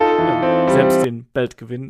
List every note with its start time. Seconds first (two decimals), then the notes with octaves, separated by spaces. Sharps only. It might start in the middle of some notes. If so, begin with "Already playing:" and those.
Already playing: D#4 F4 A4
0.18 E3
0.43 C4
0.67 G3